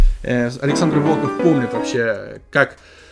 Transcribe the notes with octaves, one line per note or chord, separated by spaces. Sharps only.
D#3 G3 A#3 C4 D4 E4
G2 D3 F#3 G#3
G#3 A3 D4 E4
G4 D6
B3 C#4 B4
C#4 D#4 A#5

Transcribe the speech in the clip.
Э, Александр Волков помнит вообще, как